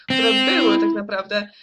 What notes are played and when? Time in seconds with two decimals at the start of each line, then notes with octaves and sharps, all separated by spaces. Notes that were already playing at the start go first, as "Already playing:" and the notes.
0.10 C4
0.58 E4